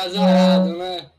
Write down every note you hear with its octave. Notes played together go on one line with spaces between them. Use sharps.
F#3